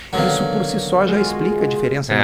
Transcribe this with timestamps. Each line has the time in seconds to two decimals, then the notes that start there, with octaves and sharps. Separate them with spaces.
0.13 B2 D3 D#3 F#3 A#3
1.07 G#3 F4 F#4 G#4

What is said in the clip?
isso por si só já explica a diferença é.